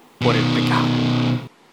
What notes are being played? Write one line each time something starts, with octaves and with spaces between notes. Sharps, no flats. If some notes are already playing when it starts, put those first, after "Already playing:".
B2 D#3